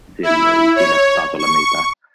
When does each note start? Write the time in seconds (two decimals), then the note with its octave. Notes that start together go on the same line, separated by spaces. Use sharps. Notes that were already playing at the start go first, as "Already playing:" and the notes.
0.23 E4
0.76 C#5
1.39 C#6